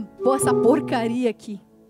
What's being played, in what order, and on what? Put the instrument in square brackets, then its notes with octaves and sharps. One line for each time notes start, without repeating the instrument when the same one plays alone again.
[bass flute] G4
[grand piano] B2 [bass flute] G#4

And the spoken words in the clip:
essa porcaria aqui,